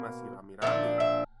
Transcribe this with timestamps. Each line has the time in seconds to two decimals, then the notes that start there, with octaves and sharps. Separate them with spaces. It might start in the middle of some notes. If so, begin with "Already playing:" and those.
Already playing: B2 A#3
0.62 A#2 F3 D4 E5
1.00 E5